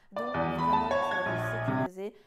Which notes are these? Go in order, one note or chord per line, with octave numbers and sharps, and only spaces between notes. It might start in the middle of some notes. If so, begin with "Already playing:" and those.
D5
E2
B5
A5
C#5
G#6
A#1
C3